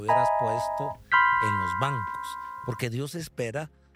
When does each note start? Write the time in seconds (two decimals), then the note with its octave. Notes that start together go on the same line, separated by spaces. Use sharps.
0.09 D#5 E5 G#5 A#5 B5
1.12 B5 C6 F6 G6 B6